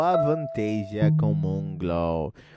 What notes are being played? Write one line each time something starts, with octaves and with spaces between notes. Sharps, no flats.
E5
D#3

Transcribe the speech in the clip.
Avantasia com Moonglow.